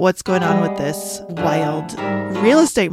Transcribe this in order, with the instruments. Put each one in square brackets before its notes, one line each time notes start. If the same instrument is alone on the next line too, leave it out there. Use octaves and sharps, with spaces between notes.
[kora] B3 G4
G3 G#3 B3
D3 E3 F3 A3
E3
G#2 G3 A#4 E5
F#3 A3 B3 F4